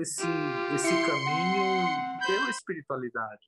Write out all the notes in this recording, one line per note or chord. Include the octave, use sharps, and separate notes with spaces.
F4 G4
E4 C6 C#7
C4 F#5
C5 B5 G6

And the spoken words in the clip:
esse, esse caminho pela espiritualidade.